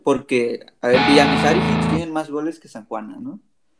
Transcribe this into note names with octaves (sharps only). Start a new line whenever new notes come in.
E2 A3 B3 F#5 G#5